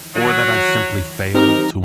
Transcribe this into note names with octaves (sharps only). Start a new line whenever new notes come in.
F#3
C4 D#4 G4 A#4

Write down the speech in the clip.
or that I've simply failed to